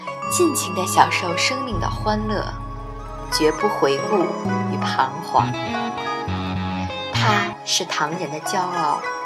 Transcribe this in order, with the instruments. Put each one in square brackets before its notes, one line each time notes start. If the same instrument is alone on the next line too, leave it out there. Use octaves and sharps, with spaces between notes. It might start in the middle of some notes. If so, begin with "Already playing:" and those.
[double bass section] G#2 [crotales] D6
[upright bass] E1 A2
[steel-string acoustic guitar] F3 G#3
[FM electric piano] A2 G3 [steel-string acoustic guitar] F#4
[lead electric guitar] B2
E4
A#3
A#4
F#2
F#2
C5
A#2
F4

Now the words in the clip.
尽情地享受生命的欢乐，绝不回顾。与彷徨，她是唐人的骄傲，